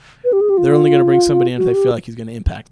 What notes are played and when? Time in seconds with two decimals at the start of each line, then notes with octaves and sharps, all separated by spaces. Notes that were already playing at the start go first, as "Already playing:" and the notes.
0.24 B4
0.33 G4
0.41 G#4
0.49 G4
0.57 F4
1.57 F#4
1.74 G4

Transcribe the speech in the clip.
They're only going to bring somebody in if they feel like he's going to impact